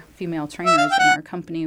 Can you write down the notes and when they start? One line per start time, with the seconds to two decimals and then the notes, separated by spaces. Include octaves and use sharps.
0.66 E5
0.77 F5
0.91 G5
0.99 F#5